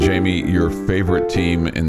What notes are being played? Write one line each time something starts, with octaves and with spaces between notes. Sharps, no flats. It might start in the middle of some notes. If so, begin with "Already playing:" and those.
G2 E4 G4
E2
F2
G2
G2
F4 A4
E4 G4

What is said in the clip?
Jamie, your favorite team in